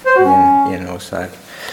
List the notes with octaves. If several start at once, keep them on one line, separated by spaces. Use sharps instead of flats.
C5
F#4
C#4